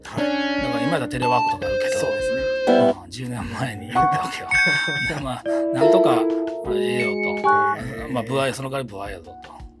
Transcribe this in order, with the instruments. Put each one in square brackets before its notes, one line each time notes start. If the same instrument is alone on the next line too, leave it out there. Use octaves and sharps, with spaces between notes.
[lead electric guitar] C#4 [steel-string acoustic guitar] D4
[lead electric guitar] A5
C5
[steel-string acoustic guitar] G3 B3 E4
[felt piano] F#5 C#6
[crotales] G6 C#7
[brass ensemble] E4 [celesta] D5
[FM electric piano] F4 A4 A#4 [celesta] E5
[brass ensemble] G#3 [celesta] F#4
[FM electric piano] C#7
[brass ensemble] G#2 D3 G#3 [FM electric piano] G4 [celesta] G#5 C#6 F#6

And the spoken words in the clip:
はい。だから今やったらテレワークとかあるけど、そうですね。うん、10年前に言ったわけよ。でまあ、なんとか、あええよと。へーまあ、部合、その代わり部合やぞと